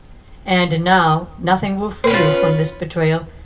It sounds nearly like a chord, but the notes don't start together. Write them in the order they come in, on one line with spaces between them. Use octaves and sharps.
C5 B4 C#4 F4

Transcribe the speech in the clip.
And now nothing will free you from this betrayal